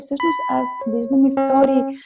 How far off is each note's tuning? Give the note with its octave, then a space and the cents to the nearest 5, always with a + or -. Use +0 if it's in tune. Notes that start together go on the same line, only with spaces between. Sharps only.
B5 +15
C#5 -30
C#4 -40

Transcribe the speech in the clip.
Всъщност аз виждам и втори